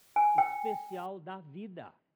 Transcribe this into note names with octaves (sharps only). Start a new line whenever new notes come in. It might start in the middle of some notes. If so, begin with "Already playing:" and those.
G#5
G5